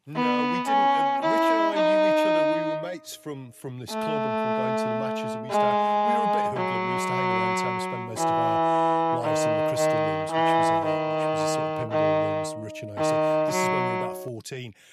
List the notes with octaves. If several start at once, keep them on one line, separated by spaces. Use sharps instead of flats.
B3
C#4
E4
D#4
A3
G#3
F#3
E3
D#3
D#3
E3
D#3
D#3
D#3
F#3